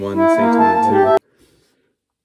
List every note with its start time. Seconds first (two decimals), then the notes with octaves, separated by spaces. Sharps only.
0.14 E4
0.36 A#3
0.59 A5
0.77 G#2
0.91 G4
1.04 E5